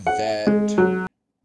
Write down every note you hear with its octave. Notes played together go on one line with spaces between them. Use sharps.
F#5
G#3
F#3